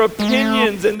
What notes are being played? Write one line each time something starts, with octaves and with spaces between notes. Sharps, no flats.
G#3
A3